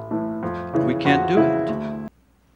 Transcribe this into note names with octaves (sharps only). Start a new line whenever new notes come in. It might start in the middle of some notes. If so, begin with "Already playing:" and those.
Already playing: A1 A2
A2 E3
F2
C#3 E3
F2 F#4
C#3 E3 E4
D2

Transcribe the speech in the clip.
We can't do it.